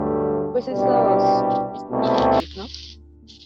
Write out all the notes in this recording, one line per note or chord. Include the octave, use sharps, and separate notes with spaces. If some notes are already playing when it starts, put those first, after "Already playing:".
Already playing: G2 D3 F#3 A3
C2 B2 G3 D4 G4
C2 B2 A3 C4